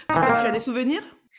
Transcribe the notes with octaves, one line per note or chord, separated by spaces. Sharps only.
D#4
E3
C4
A#3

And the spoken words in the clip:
Tu, tu as des souvenirs?